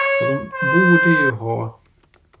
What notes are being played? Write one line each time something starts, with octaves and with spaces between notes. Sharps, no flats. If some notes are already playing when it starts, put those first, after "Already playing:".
Already playing: C#5
C5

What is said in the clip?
Och de borde ju ha